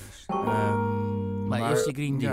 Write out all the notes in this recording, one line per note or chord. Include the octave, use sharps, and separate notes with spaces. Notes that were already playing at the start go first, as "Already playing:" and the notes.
F#3 G3 G5 A5 C#6
A#3 A#4
A4 B4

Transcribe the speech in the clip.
Um, maar, maar, eerst die Green Deal.